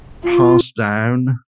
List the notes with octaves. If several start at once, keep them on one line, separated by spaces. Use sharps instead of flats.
F4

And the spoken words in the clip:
pass down